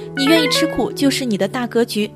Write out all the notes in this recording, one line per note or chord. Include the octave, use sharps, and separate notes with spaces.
F#5
A4
B4
C6
C#5